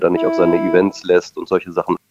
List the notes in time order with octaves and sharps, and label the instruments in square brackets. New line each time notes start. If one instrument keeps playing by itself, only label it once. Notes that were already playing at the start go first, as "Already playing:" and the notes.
[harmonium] E4